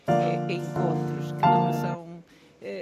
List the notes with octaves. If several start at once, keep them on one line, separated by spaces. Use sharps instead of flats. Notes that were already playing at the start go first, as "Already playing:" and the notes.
D3 F3 A#3 D5 F5
D3 F3 A#3
D3 F3 A#3 F5 A5